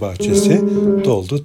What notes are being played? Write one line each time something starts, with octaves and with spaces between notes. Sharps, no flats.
G#3
G3
G#3
G#3
G3